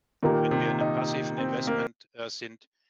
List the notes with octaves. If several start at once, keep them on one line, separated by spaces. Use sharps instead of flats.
A#2 D#3 A#3 G4 A#4
C3
D#4
C4
A#3